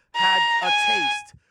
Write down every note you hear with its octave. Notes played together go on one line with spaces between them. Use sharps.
A#5
G#5